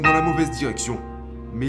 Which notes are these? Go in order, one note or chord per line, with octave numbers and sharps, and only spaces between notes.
G5 D#6 A#6 D#7 E7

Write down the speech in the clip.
dans la mauvaise direction. Mais